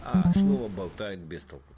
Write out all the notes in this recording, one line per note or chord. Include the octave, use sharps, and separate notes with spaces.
F#3
F3
G3